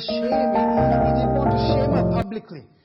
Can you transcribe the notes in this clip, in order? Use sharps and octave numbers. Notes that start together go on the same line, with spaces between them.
A#3 D#5
A#3 D#5 G5
A#3 F5 A5
A5
C2 D#5 G5
F5
C2 D#5 G5
G3 D#5 G5
A2 F5 A5
D#5
A2 D5 F5
F3 D#5